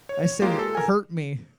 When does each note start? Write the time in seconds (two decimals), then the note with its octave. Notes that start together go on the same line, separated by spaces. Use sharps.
0.09 C#5
0.42 G#3 A#3 F4 G4
0.59 A4
0.75 A#4 G#5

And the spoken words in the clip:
I said hurt me.